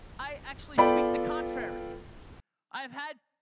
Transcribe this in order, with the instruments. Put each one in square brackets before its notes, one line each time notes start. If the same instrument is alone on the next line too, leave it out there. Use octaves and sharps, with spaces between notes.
[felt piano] B3 F4 A4 D5 G5 B5